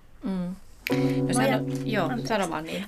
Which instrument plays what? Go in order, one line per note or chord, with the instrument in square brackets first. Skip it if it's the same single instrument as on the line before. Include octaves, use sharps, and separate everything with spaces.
[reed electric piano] C#3 C4 C#4 F#4 B4